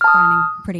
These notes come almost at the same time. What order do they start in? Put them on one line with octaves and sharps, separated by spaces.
F6 A5 D#6